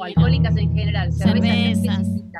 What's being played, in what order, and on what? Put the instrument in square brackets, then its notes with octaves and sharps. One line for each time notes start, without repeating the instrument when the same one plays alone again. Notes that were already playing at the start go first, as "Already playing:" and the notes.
[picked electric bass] E2 A#2 D#3 E3
G2 F#3 G#3 A3